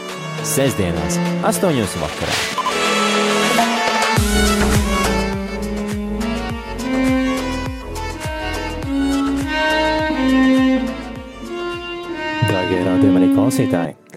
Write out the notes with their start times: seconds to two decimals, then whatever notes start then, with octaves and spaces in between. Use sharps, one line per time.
0.18 D#3
0.84 F3
2.84 G#3
3.50 A#3
4.16 G#3
4.83 G3
5.49 G#3
6.15 A#3
6.82 C4
8.14 D#4
8.81 C#4
9.47 D#4
10.14 C4
10.80 A#3
11.46 F4
12.13 D#4
12.78 C#4
13.46 C4